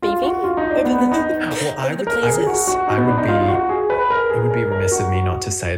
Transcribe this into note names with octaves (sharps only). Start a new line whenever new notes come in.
F4
F#4
F4
D#4
D4
B3
B3
D#4
A#4
G#4
F#4
F#4
D#4
B3
D4
D#4
F4
F#4
G#4
B4
A#4
G#4
A#4
A#4
F#4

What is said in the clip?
beefing over the well, over I the would, I would. I would be it would be remiss of me not to say